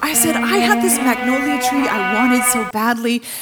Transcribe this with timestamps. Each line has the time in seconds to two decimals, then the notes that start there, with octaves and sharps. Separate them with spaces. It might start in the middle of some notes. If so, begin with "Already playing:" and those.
0.14 A#3
0.92 C#4
0.98 B3
1.18 B3
1.77 C#4
1.81 B3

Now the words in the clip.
I said, I had this magnolia tree I wanted so badly.